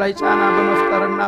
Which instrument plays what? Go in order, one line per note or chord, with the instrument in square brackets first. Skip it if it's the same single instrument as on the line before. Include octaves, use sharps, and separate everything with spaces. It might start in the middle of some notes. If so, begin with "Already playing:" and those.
[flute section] D4 G4 A4 [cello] F4